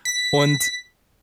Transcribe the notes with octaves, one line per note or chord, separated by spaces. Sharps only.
B6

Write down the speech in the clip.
Und